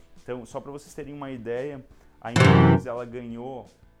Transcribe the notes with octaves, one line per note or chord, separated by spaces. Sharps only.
F#2 C3 E3